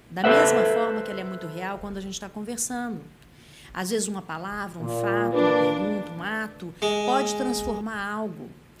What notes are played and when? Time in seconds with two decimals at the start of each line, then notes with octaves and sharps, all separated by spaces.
0.24 A4 B4 C5 E5 F#5
4.81 A#2
5.33 A#2 D4 B4
6.82 G#3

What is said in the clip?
Da mesma forma que ela é muito real quando a gente está conversando. Às vezes, uma palavra, um fato, uma pergunta, um ato pode transformar algo.